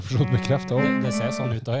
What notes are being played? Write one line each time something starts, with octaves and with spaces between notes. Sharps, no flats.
F#3
G#3 C4
A3 D5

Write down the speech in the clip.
forstått bekrefta òg. Det, det ser sånn ut òg.